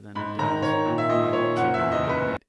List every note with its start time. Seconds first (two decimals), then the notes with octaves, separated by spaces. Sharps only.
0.15 G#2 B5
0.39 D#3 A#5
0.62 D#3 C#5
0.86 A#2
0.98 E5
1.09 A#2 D#5
1.33 A#2 C#5
1.57 F#1 F#5
1.74 E5
1.80 E2
1.92 D#5
2.04 F#1
2.09 B4